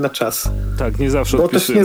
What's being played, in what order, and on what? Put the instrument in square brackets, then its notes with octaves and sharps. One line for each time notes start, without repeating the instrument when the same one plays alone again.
[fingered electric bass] G1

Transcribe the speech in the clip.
na czas. Tak, nie zawsze Bo też nie